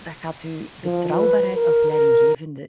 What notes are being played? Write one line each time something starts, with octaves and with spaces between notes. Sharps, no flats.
F3
B4
A#4
A#4